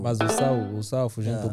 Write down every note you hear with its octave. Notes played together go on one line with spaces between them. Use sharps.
E3
A3
B3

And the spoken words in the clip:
Mas o sal, o sal fugindo do Ah.